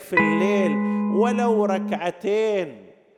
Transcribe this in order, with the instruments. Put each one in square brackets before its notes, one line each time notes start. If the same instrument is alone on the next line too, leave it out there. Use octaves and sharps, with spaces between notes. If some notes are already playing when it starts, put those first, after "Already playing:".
[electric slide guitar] G#3 B4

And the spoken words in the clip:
في الليل ولو ركعتين.